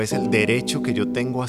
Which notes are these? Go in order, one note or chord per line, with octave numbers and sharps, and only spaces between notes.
B1 B2 G3 B3